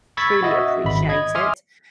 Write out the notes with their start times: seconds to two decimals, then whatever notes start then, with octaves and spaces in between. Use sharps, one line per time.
0.17 B5 C#6 E6 G#6 A6 B6
0.43 F#4 D#5 E5
0.84 G#1 B5
1.09 D#5 G#6
1.35 E5 G#5 C6 D6 D#6 F6